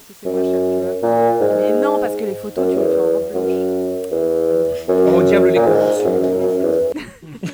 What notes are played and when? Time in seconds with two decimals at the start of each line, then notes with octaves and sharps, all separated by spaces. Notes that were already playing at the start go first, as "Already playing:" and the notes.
0.25 F#2
1.03 A#2
1.41 G#2
2.57 F#2
2.76 E2
3.34 F#2
4.11 E2
4.89 F#2
5.55 A#2
5.66 G#2
6.05 F#2
6.24 F#2
6.43 F#2
6.63 E2